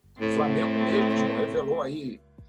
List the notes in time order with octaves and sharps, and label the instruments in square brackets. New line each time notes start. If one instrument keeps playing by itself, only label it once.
[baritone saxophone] A2 [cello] A3 C4